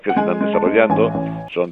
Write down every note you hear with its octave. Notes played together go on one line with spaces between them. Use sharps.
F#5
G#3 G#5
G#3
A5
G#3
A1 G#5
A1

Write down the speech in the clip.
que se están desarrollando son